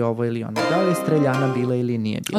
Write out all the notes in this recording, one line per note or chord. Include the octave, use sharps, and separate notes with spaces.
D4 E4 C5 D#5 F5
G3 C4
F4 G4